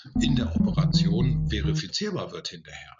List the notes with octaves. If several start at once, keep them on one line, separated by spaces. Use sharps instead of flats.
E1 A3 B3
E2
A3
F#3 G#3
F1 F3
D3 E3
D3 E3 F#3
F1 D#3
C#2
D#3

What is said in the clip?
in der Operation verifizierbar wird hinterher.